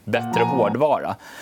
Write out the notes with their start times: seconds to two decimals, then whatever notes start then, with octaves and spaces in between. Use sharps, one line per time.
0.14 A#2 F#5
0.31 F3 A#5
0.38 G#5
0.49 A#2